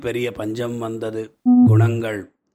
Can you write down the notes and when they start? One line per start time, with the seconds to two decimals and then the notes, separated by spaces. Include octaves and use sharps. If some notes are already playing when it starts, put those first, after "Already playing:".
1.45 B3
1.56 B3
1.67 A2